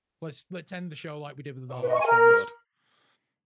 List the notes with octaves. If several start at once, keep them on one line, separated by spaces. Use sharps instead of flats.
B4
D#5
C#6
G#5
A#4